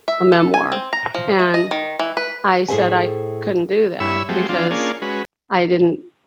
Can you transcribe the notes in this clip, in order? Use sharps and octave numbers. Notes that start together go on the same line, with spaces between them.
E5
A4
G#5
C4
A#5
F3
A3
D#5
D#3
E3
B4
A2 G#4 A4 C5 E5 G#5
G2 E4 C#5 B5 E6
F3 F#3 G#3 A3 C4 G4
F3 C4 D4 F4
A#3 C#4 D4 F4 G#4
G#3 C#4 F#4 B4